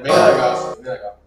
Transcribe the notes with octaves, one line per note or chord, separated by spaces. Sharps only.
D#3 F#3 C4 D#4